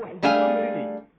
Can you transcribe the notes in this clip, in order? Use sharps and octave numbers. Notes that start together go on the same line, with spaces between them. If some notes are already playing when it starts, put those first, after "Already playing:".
G3 A3 D4 G#4 F5 G#5